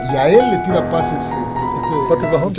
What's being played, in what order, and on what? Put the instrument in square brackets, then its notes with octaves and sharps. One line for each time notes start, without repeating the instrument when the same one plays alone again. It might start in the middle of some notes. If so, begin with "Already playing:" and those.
Already playing: [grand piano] D#2 E5 F#5
G#5
G#5
F#5
E1 E2 B2 D#5
F#5
G#5
A#5
A#5
B5
A#5
B5
E5